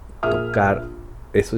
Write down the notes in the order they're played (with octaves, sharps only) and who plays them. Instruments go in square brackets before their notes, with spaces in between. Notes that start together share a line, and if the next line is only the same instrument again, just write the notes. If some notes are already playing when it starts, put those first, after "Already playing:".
[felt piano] A#1 G#4 A#4 E5 D#6 F6